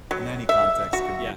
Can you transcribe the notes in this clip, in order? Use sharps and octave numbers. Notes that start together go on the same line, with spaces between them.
F#3
E5
F#4